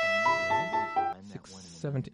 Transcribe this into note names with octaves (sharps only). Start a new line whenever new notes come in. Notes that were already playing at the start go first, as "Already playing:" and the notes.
Already playing: E5
B5
A5
A5
G5